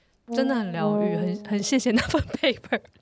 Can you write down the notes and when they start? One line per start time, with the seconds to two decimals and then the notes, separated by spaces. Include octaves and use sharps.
0.30 A#3
0.77 G#3